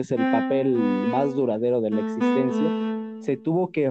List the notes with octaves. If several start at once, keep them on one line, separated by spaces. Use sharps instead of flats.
C4
B3
A3
B3
A3